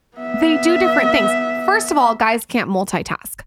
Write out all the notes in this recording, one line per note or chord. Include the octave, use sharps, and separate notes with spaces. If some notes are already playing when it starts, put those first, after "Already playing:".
B3 E5